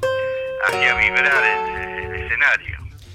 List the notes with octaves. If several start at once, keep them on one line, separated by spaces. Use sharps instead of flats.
C5
F#3 A#4
F#3 A4